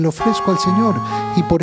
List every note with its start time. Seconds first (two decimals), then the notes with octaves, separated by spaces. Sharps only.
0.20 G4 F5 G#5 C#6
0.67 A2
1.10 G#4